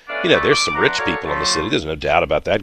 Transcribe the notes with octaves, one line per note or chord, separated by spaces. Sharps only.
A3 B3 C#4 D4 D5 F5
D3 E3 G3 A3
D6
E3 F3 D4 F#5 A#5
F#4 A4 A#4 C#5 D5 F5
C#3 F3 G3 A3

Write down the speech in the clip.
you know, there's some rich people in the city. There's no doubt about that.